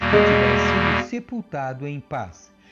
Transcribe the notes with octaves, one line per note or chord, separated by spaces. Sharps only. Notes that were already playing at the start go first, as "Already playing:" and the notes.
Already playing: E2 B2 G3 A#3
G#3